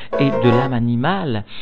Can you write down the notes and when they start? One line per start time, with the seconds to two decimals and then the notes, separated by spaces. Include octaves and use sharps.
0.13 A3 B4 C#5
0.32 A#4 C5
0.42 C#4 F#4
0.52 B4 C#5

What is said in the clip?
et de l'âme animale,